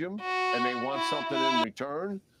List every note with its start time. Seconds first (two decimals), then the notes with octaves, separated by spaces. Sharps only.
0.20 F#4
0.95 E4
1.33 E4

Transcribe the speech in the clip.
them, and they want something in return.